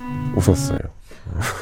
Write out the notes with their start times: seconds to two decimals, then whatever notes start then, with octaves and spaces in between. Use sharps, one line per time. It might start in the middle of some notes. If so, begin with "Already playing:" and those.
Already playing: B3
0.08 D3
0.16 B2
0.24 C#3
0.40 B2 C#4
0.56 C#3